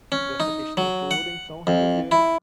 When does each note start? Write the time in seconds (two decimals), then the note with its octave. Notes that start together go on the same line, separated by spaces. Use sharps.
0.12 C#4
0.40 D#4
0.77 F#3
1.11 F#5
1.67 F2
2.11 E4